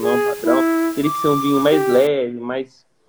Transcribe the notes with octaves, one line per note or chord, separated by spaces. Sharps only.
G#4
E4
D6
G4